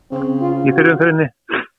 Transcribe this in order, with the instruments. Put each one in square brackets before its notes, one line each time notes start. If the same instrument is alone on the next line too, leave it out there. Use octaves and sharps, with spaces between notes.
[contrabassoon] C#3 [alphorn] C4
[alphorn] F4
F#4